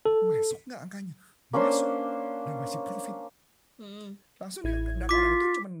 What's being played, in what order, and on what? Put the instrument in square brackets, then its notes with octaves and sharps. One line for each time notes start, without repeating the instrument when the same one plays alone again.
[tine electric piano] A4
[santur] A#3 C#4 D4 C5
[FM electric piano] A1 E4 G#6
[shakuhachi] F4 [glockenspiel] D6 B6